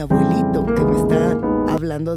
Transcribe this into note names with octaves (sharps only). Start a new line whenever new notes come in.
F2 C#3 E3 G3 C4
A#3
D#2 C#3 E3 G#3 B3
A#3
D#2 D#3 G#3 B3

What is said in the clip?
abuelito que me está hablando